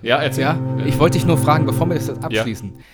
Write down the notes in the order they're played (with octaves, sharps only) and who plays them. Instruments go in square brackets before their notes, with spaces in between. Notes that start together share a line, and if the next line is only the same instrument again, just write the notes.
[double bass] A2 C3